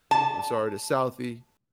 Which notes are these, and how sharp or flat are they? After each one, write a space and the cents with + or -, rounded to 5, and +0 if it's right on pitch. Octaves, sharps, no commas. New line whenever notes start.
A5 -15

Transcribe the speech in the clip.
I'm sorry to Southie.